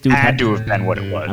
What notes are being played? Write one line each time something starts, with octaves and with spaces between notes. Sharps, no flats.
C3
A2
A2
G2